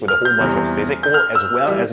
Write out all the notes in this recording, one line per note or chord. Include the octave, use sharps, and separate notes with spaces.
F6
G6
E2 C3 E3 G3
G6
F6
E6
E3 G3